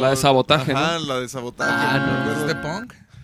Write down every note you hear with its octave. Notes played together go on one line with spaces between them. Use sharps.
A2 C#4 F4 F6 G6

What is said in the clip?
La de sabotaje, Ajá, la de sabotaje. Ah, no, no. ¿Este punk?